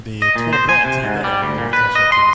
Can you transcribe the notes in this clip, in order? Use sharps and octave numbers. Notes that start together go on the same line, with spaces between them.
D#5
A#2
C5
G#5
C3
G#2
G3
D2
A#2
B4
D#5
C6